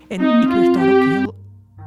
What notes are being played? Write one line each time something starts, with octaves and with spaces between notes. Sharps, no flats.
C4 D#4
A#3
C4
F4
G4